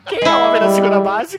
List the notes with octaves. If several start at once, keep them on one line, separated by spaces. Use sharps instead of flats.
G#3 E4
G3